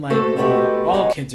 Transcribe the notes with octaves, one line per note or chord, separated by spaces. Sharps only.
A3 F#4 A4 C5
G#3 A3 B3 D4 F#4 G4
G#3 D#4 C#5 F#5